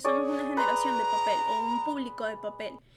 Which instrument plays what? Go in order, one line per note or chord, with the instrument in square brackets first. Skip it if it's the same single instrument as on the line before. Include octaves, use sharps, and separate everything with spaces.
[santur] G#4 C#5 D5
[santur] B4 C6 [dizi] A#5